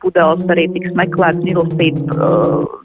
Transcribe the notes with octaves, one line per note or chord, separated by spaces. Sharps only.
F#3
F3
F#3
F3
D#3
F3
E3
D#3
E3
D#3
C#3
C#3
D#3
F3
D3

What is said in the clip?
pudeles arī tiks meklētas un izlasītas uh,